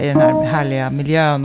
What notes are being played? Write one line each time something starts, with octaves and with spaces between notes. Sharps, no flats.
D#4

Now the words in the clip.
i den här härliga miljön